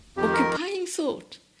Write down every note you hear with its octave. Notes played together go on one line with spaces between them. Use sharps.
F2 D#3 G4
A#4